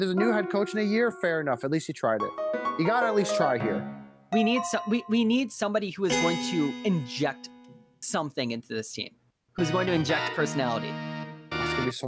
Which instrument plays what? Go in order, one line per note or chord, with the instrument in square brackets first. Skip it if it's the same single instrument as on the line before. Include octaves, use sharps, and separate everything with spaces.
[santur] F4 F#4
[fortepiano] C#6
D#5
B3
C#6
A#4
C5
G#3
D#5
F#5
C#2
[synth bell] F5
C6
[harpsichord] B3 G#4
[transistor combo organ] B2 D#4 F#5
F#2 B2 G5
D#4 F#4 A4 A#4 F5 B5
D#3 A#3
D#2 D4 F4 F#4 A#4 D5